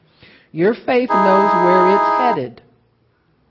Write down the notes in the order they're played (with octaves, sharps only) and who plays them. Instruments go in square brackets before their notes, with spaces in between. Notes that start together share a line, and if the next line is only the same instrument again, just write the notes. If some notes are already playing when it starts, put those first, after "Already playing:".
[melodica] D#4 E4 G#4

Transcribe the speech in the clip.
Your faith knows where it's headed.